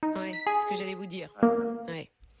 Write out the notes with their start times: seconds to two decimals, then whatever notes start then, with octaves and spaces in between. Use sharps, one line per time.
0.03 D#4
0.33 B6
0.47 G#4
1.43 A#3